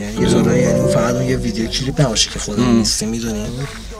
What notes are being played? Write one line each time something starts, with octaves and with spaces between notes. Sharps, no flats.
F#2 D3 F#3 A4
F#4
G4
B4
C5
D5
C5
G2 F#3 D5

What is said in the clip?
یعنی یه طوری یعنی اون فقط اون یه ویدیو کلیپ نباشه که خودم نیستیم می‌دونیم؟